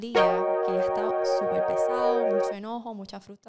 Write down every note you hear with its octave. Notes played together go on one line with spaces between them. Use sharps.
F#4 A#4 C#5 D#5 G5